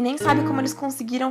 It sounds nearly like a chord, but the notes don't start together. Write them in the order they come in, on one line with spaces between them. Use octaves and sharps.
G#3 A#2 D#4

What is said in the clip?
nem sabe como eles conseguiram